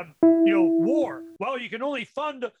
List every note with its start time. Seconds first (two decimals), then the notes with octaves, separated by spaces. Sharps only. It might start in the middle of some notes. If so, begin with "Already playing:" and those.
0.23 E4